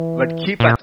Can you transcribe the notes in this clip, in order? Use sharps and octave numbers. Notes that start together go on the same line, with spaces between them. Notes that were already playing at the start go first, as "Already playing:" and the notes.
Already playing: E3
A#2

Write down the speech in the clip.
but keep at